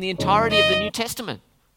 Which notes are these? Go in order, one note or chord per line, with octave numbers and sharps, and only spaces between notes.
F2 C#3 G#3 D#4 C#5
D#5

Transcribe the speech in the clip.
the entirety of the New Testament.